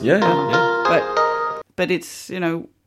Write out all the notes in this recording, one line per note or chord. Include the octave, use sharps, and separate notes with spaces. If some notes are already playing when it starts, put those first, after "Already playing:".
Already playing: F2 C3 G#3
F4 A#4
F4 A#4
G#4 C5
A#4 D#5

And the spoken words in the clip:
Mm. Yeah, yeah, Uh, yeah. But but it's you know